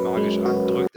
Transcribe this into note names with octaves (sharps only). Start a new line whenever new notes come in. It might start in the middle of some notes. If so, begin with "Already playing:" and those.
Already playing: F#2 B4
G#3
F#4